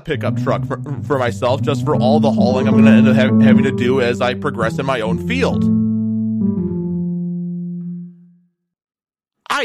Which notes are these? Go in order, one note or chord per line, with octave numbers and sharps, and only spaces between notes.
A2
B2
B2
C2 C3
B2
G2
A2
G2
A2
B2
B2
C2 C3
A2 A3
G2 G3
G2 G3
A2 A3
A2 A3
A2 A3
G2 G3
E2 E3
F2 F3
A2 A3
G2 G3
F2 F3
F3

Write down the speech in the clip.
pickup truck for for myself, just for all the hauling I'm gonna end up ha- having to do as I progress in my own field. I